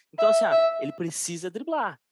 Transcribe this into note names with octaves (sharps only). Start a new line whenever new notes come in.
E5
E5